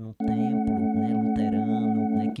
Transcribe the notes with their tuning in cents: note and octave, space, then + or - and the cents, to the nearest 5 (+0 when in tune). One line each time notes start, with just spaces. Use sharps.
A3 -10 C#4 +0 F#5 +10